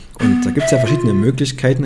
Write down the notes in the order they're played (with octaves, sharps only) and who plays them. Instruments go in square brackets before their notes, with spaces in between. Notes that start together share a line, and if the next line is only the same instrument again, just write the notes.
[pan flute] B3
E5
F4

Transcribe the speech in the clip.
Und da gibt es ja verschiedene Möglichkeiten.